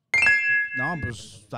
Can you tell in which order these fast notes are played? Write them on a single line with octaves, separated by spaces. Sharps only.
C7 D7 E7 G#6